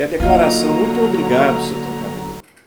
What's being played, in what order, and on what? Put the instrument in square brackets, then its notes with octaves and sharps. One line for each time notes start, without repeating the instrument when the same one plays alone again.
[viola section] D3 F#3 A#5 [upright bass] A#3 [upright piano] D#4 F4